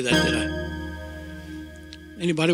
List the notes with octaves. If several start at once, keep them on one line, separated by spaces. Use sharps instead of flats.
D#2 F3 D#4 G6 G#6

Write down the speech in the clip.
that, did I? Anybody